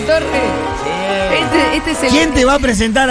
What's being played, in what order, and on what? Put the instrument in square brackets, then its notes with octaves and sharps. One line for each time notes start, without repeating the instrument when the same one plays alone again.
[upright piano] C#4 [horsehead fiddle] D#4
[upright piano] B3
C#4
A#4
G4
G#4
G4
G4
D#4
B3
[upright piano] C#4 [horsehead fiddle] D#4
[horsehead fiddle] B3 [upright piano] E4